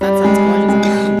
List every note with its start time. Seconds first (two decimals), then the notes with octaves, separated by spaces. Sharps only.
0.01 G3
0.25 G#3
0.69 G#3